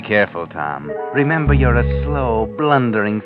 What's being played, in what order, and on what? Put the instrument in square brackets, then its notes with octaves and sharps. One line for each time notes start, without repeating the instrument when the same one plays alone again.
[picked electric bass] C#2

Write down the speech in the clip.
careful, Tom. Remember, you're a slow, blundering